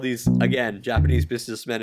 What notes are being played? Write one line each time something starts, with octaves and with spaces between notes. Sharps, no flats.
B2 F#3 B3
E2 D3 A3 D4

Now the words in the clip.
these, again, Japanese businessmen